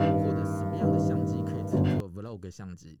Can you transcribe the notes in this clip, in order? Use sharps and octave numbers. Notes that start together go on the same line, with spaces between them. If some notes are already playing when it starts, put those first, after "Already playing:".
Already playing: A1 G2 D#3
A1 G2 D#3
G1 F#2 D3